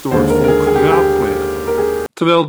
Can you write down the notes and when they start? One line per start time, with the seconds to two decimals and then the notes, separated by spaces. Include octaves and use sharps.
0.11 D#2 D3 G#3 C5
0.30 A#4
0.44 A#4
0.48 G#4
0.67 G#4
0.76 G4
0.91 G4
1.67 A#4
1.78 G#4